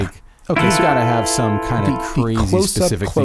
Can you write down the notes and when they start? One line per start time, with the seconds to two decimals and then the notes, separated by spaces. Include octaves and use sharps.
0.56 E4 F4 A4 B4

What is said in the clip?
like Okay, you've so got to have some kind of crazy close specific up, thing